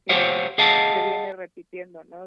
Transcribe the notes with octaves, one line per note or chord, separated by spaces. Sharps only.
G4 C5 C#5 F5 F#5
G#4 D#5 F5 F#5 A5